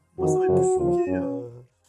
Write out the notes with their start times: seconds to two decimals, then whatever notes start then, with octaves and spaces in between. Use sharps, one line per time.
0.18 F2 D#3 F#4
0.48 F#2 C#3 F3
0.77 D#2 C#3 F3 F4
1.07 F#2 F3 C#4